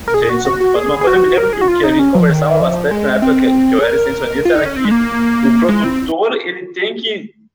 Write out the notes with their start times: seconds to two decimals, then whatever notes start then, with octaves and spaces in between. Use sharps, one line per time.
0.08 A#4
0.14 G#4
0.29 F#4
0.45 F#4
0.60 F#4
0.76 G#4
1.01 G#4
1.07 F#4
1.37 A#4
1.53 G#4
1.61 F#4
1.68 F4
1.84 D#4
1.99 C#4
2.15 F#3
2.20 F3
2.30 D#3
2.61 F3
2.91 G#3
3.22 C4
3.79 G#4
3.84 A#4
4.45 F4
4.55 D#4
4.66 C#4
4.76 C4
4.85 G#3
4.91 A#3
5.69 G#3
5.84 C4